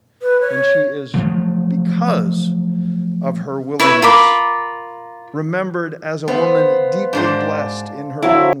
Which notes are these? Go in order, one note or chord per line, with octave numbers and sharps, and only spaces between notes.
B4
C#5
F3 F#3 A3
E4 B4 C#5 E5
F4 A#4 B5 D6
B3 C5 F5
G#2 D4 C5 D5 A5
F3 F#3 E4 A#5